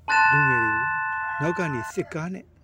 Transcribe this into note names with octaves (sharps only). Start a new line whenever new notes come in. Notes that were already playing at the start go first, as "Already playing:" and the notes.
A5 C6 F#6 A6 A#6 E7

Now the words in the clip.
လူငယ်တွေကိုနောက်ကနေစစ်ကားနဲ့